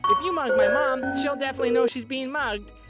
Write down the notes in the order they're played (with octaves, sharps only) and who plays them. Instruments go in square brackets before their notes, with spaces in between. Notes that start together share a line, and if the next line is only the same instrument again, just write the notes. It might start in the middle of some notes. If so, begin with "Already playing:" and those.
[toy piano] C#6
C5
D5
C#4
A#4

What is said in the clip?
If you mug my mom, she'll definitely know she's being mugged.